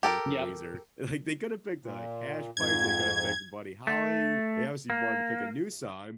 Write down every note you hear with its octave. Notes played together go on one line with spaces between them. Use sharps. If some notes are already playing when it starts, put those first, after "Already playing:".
G4 A4 A#4
A#2
F2 G#2 G#6
A3
A#3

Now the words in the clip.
getting from Yep. Weezer. Like, they could have picked a like hash pipe, they could have picked Buddy Holly. They obviously wanted to pick a new song,